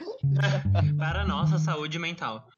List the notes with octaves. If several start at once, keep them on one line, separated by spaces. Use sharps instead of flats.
C#3
G2
D3
D#1
G3
D#3